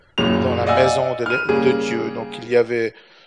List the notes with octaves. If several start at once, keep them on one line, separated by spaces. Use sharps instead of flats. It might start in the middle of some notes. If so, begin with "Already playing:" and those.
A1 F#2 A#2 C#3 F7
D5 D#5 F5 F#5 G#5 E6
F6 D#7
C#3 G3 A#3 G#4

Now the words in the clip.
dans la maison de, de, Dieu. Donc il y avait